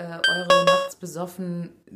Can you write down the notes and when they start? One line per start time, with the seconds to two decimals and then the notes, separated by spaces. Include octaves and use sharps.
0.24 G6
0.50 C#5
0.68 C#5